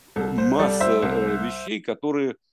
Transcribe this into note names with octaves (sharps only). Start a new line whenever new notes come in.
C2 A4
C5
G3 A4 D5
C5 E5
C2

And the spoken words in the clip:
масса э, вещей, которые